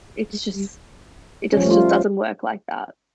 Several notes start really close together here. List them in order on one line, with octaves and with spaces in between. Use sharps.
C#4 F3 G3 A3 F4